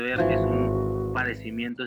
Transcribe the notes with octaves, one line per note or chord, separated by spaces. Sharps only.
G#1 E3 F3 D4 F#4